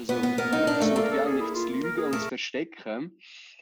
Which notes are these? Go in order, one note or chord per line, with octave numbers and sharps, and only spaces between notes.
B3 B4
B3
B3 A#4
D#4
D4
A3
A#3 A4
A#4
A4
G#4
E4
F4
A#4
G#4
A3 A#4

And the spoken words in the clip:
Also man versucht wie eigentlich zu lügen und zu verstecken.